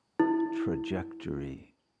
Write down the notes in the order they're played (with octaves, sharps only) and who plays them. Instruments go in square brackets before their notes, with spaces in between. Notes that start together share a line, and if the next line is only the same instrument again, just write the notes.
[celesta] E4